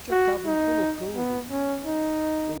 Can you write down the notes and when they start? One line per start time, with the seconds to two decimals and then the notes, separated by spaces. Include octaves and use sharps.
0.10 F#4
0.45 D#4
1.15 B3
1.51 C#4
1.86 D#4